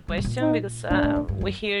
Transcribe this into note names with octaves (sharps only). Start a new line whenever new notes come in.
G3
A2
A#2
D#4
A2 D4
A2
A2
G2
F#2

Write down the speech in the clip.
question? Because uh, we hear